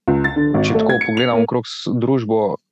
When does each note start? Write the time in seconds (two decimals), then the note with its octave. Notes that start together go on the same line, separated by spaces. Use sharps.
0.08 C#2
0.24 A6
0.36 D3
0.54 G#1
0.75 A3
0.89 G#6
1.01 C#7
1.17 F7
1.33 A#3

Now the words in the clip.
če tako pogledam okrog družbo,